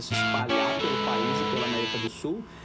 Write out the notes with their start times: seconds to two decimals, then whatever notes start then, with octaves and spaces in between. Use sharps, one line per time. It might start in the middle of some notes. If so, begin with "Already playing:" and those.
0.11 A2 F5
0.50 C#4 E4 G4 A4
0.80 G#2 F#4 A4 B4
1.56 A3 E4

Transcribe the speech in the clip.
se espalhar pelo país e pela América do Sul,